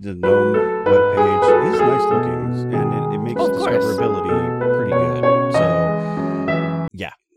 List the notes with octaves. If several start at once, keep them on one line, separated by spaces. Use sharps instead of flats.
F#3 B4
A3 A4
G#2 B4
G#2 G#4
B4
F#3 A4
A4
A3 G#4
B2 A4
B2
D#3 G#4
G#3
F#2 B4
F#2 B4
A3 G#4
B2 A4
A3 B4
B2 C#5
C#3 C#5
E3 D#5
G#3
F#2
E3 E5